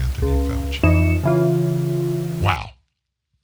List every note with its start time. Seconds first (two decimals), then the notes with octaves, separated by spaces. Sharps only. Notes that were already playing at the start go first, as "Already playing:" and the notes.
0.22 C#2
0.83 F2 E3 D#4 C#7 E7
1.23 C#3 E3 F4